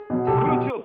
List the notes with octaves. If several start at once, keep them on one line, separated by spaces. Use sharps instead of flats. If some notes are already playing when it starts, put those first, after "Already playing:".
Already playing: G#4
B2 F#3
C2 G4 A4
B2 F#3